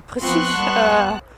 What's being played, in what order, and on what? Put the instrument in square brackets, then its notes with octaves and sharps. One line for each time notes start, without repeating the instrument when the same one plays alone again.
[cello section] F3 B3 [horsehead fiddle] C4 F4 [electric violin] C6 C#6 [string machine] F#6
[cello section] G3 B3 [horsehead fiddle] F#5 A5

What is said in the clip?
precies uh,